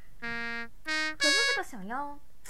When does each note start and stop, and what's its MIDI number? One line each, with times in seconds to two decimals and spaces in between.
0.23 0.62 58
0.87 1.09 63
1.21 1.56 73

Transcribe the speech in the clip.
可是这个想要，